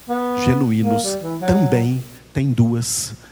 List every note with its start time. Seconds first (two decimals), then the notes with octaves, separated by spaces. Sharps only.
0.09 B3
0.84 A#3
1.03 G3
1.22 E3
1.41 F#3